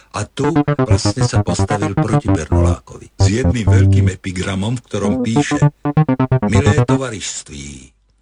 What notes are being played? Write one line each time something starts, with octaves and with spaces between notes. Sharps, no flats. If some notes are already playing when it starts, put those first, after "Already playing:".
D3
D3
D3
C3
G2
G#2
B2
G#2
F2
G2
D3
D#3
D#3
D3
G2
F2
G2
F2
G2
G#2
C3
B2
D3
D3
D3
D3
D#3
C3
C3
C3
G#2
G2
G#2
B2
C3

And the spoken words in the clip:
a tu vlastne sa postavil proti Bernolákovi. S jedným veľkým epigramom, v ktorom píše– Milé tovarištví,